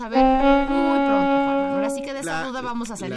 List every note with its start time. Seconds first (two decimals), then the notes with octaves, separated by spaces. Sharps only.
0.14 C4
0.43 C#4
0.73 C#4